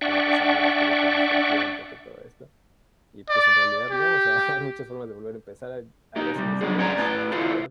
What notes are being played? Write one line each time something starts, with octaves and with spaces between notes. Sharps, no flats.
D4 D5 E5 F#5 G5 C#6
D5
G4
A#3 D#4 G4
C3 G3
F#3 B3 D4 G#4
C#4 D5 F#5 G#5 A#5
A2 B4 A5
E4 F4 A4 C5